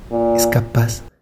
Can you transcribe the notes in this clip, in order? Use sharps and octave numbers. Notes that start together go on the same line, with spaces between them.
A#2